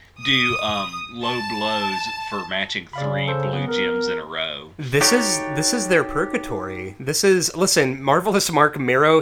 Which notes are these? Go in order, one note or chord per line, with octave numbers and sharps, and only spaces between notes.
D#6
A5
C#3 D5 F5 B5
A4 C5
B3
A#4
D#4 F#4 G4 A4 C#5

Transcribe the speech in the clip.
do um, low blows for matching three blue gems in a row. This is this is their purgatory. This is listen, marvelous Mark Mero.